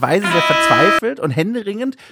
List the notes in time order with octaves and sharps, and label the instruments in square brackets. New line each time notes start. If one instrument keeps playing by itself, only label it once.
[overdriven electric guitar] F4
[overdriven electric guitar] E4 [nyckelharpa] D#5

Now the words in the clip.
Weise sehr verzweifelt und händeringend.